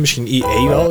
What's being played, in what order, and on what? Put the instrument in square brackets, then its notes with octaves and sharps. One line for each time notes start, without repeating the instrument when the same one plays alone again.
[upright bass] D2 [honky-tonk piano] B4 G5 B5
[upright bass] D2 A2 [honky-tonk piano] E4 C5 D#5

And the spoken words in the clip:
Misschien EA wel.